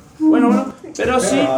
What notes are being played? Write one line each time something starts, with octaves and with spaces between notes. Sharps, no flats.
D#4
C4
G#3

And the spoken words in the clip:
Bueno, bueno, pero sí,